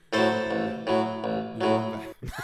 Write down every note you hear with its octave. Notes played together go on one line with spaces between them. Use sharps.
A2 F#3 A4 C5
A1
A2 F#3
A1
A2 F#3